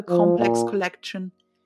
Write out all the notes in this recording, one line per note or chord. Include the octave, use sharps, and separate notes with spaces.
F3
A#2